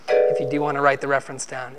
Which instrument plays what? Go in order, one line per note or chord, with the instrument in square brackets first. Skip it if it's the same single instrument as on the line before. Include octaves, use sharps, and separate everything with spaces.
[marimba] G#4 A4 B4 D5 D#5 F#5